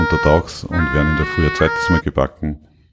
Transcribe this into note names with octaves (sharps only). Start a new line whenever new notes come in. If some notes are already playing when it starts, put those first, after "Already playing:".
Already playing: A#4
D#4
F4
F#4
G#4
A#4